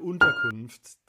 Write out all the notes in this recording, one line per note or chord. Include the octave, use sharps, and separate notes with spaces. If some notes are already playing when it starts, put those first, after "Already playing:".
F6